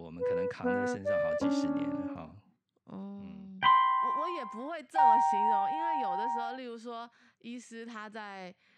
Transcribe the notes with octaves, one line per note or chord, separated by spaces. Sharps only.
B4
B3
D5
C#4 D4
G5 B5 C6
G5 A#5